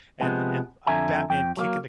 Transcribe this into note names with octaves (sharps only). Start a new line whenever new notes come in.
C3 F3 G#3 B3
F2 D3 E5 G#5 A#5
F2 G5
F#3 A3 A#3